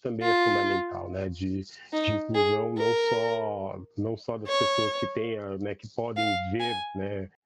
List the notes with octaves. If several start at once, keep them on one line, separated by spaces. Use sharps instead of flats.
F4
D#4
G#4
A#4
C#5
F5
G#5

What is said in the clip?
também é fundamental, né, de, de inclusão não só não só das pessoas que tenham, né, que podem ver, né,